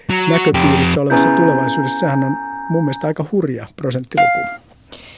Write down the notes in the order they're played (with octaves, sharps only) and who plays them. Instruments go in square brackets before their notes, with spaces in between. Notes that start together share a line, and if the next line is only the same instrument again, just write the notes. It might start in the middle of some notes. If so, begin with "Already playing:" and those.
[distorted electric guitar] F#3
F2 G4
[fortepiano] C#3 B3 E4 [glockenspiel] G#5 A#5 G6
[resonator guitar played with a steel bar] F5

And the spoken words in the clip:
näköpiirissä olevassa tulevaisuudessa, sehän on mun mielestä aika hurja prosenttiluku.